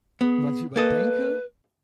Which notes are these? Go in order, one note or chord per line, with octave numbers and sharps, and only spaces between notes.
B3 G#4
A#3 A4 B4 D#5